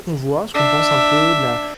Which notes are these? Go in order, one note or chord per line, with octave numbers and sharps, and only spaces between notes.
D4 E5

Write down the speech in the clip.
qu'on voit, ce qu'on pense un peu de la,